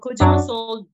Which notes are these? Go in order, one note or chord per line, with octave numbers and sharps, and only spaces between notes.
F#2 F#3 D4